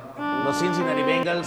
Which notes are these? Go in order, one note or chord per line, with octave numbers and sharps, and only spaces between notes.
D4
C4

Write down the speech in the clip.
los Cincinnati Bengals.